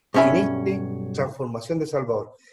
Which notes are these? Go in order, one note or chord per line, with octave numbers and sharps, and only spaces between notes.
B1 G2 C#4 E5 B5